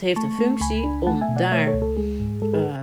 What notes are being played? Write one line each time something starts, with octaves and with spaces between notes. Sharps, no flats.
A3 A5 C#6
A3
C#2 G#5 B5
D4
A3 F#5 A5
E5 G#5
B2
D5 F#5
A3 C#5 E5
A4 C#5
C#2
A4
G#3 G#4
G#2
G#3 A4
G#4 B4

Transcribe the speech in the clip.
heeft een functie om daar uh,